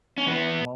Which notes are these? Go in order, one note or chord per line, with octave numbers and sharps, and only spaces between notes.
C#4
E3 B3